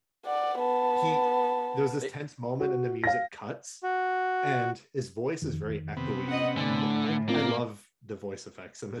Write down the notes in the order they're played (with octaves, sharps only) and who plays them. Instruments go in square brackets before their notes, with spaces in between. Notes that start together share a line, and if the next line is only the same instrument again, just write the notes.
[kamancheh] D5 F#5
B3 A5
[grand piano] F#4
F5 A#6
[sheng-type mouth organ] F#4
[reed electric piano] F2 D#3
[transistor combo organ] C3 B3
[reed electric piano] C#4 [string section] D#5 F#5
[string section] A2 [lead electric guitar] D3 [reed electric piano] G#5 B5 A6
[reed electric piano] A3 C4 F4 [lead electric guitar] A#3 [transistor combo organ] D4 A#5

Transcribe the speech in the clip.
he there's this It- tense moment and the music cuts and his voice is very echoey it, I, I love the voice effects in the